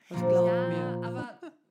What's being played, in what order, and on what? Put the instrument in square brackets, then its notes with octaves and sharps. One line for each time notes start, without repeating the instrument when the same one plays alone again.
[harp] A#2 F3 A#3